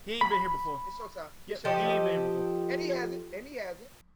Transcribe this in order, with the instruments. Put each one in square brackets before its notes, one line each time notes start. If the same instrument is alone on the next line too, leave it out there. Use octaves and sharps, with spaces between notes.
[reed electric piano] B5
[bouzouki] F3 G4 A4 D#5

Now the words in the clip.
he ain't been here before. It's showtime. Yeah, It's showtime. he ain't been here before. and he has it. And he has it.